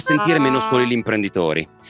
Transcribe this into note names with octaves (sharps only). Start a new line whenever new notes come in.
C5
G#3
F#4
A3